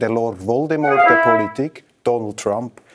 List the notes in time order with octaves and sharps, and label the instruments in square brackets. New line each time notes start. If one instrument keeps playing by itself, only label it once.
[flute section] F#5
G#4
F5
E4